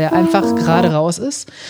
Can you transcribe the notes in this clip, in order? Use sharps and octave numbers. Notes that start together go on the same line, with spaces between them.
E4
A#3
A#3